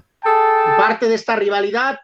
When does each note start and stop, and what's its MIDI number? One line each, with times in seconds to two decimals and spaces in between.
0.24 0.93 68
0.24 0.93 69
0.24 0.93 79
0.24 0.93 81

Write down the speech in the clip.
parte de esta rivalidad.